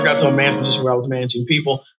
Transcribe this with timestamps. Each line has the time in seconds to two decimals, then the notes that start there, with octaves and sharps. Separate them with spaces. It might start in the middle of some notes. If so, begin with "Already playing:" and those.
Already playing: A#3 C#5
0.18 D#3
0.44 G#2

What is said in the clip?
got to a management position where I was managing people,